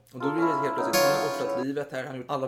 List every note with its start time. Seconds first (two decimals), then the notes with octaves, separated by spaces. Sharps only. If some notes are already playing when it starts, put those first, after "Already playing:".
0.20 F4 A4 A#4
0.38 C#4 D#4 E4
0.78 C#3 E3 F#3 D#4
0.94 F4 C#5
1.19 E4
1.47 E4 C#5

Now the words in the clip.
Och då blir det helt plötsligt, han har offrat livet här, han har gjort alla